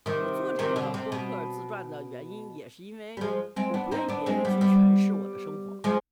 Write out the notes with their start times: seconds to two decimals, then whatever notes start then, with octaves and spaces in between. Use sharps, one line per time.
0.06 C3 D#3
0.59 C3 D#3
0.76 B2 D3
0.94 C3
1.12 B2
3.17 G3
3.21 F3 G#3
3.56 G#3 C4
3.74 B3 D4
3.91 C4 D#4
4.09 B3 D4
4.26 G#3 C4
4.45 G3 B3
4.61 G3 B3
5.84 F3 G#3